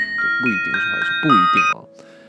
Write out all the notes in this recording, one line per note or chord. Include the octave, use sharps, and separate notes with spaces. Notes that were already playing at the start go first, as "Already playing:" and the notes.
Already playing: A#6
F6
D#7
G6
G6
D#6
D#7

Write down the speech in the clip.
对，不一定是坏事，不一定啊。